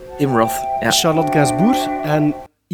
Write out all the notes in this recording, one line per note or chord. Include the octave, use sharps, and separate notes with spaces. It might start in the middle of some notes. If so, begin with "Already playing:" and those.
Already playing: F#4 C5
F#5 A5
E5 G5
F#5
D4 F#4 C5 E5 G5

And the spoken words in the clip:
Tim Roth. Ja. Charlotte Gainsbourg en